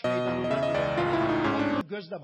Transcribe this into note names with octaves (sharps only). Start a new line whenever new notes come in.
B2 D#5
E2
D#5
C#3 E5
D#5
C#2 D5
A1 F4
E4
A2
D#4
G#2 C#4
D4